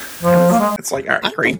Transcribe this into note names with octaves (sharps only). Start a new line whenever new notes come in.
F3
A#3
G#3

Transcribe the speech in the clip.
And it's it's like all I great.